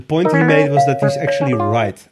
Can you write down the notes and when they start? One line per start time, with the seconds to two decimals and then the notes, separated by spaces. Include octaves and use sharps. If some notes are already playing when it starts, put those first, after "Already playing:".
0.25 D#4 A#4
0.34 C#4
0.41 B3
0.48 C#4 C#5
0.77 F5
1.02 G#3 C#5
1.27 C#5
1.41 C#4
1.53 G#4
1.60 F4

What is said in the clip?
point he made was that he's actually right